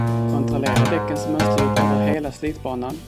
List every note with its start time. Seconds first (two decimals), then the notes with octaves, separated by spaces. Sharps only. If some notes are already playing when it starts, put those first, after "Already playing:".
Already playing: A#2
0.66 G#2
0.76 A#2
0.85 G#2
1.40 G#2
1.58 G#2
1.76 G#2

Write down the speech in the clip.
Kontrollera däckens mönsterdjup över hela slitbanan.